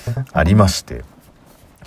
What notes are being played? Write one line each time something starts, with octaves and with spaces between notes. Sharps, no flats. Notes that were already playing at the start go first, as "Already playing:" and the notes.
A#2
C3
F3
F#3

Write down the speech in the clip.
ありまして。